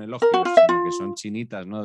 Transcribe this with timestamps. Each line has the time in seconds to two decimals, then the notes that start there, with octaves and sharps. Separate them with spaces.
0.22 A#4
0.34 F#4
0.45 F4
0.57 E5
0.69 F4